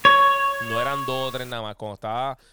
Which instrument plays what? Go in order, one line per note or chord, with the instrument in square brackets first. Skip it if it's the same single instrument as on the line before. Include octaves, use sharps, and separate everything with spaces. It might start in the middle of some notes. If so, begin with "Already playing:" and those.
[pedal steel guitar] C#5